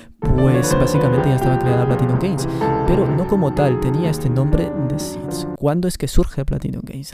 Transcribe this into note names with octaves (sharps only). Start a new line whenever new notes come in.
D#2 A4
D5
D3 F3
C#5
B4
D#2 C5
D3 F3 B4
G#4
C2 G4
A#2 F3 G4
C2 G#4
A#2 F3
C#2
C3 E3
C#2 A4
C3 E3
F#2
D#3
F#2 G#4
D#3
D#2
D#3
D#2 D4
D#3
F#2
D3
F3